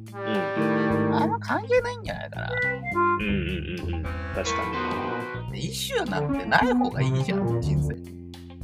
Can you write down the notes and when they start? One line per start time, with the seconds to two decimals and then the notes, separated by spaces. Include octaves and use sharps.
0.15 G3
0.57 A2 D#3
0.89 D#3
2.49 B4
2.82 F5
2.94 F4
3.29 D2
3.83 E2
4.03 E3 C4 C#4
4.44 A2 A3 A#3 A#4 B4
4.73 D#3 F3 B3 F#4 B4 C5
6.11 D3
6.29 C#4
6.44 A2
6.61 B3
6.97 C3
7.28 G3
7.42 A#2
7.62 D2